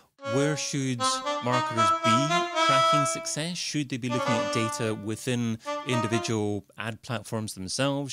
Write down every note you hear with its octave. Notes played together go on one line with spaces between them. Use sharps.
C#4
C4
D4
D#4
E4
E4
F4
E4
D4
C#4
B3 D4
D4
D#4
F4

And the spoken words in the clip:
Where should marketers be tracking success? Should they be looking at data within individual ad platforms themselves?